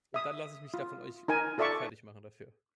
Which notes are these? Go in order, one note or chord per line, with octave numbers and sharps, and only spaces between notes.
E5 D#6
F4
D#4 A#4 G#5
F4 A4 D5 E5 A5 C#6